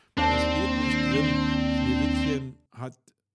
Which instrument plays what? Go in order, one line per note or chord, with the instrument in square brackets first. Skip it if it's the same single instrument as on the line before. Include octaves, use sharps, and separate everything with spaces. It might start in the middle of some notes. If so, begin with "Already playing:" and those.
[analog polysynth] D#2 D4 [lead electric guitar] C4